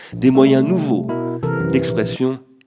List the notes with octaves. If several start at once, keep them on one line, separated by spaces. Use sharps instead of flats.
A#1
C3 G3 A3
B2 E4 A#4
C3 E3 A4 A#4
F#2 E3
A#1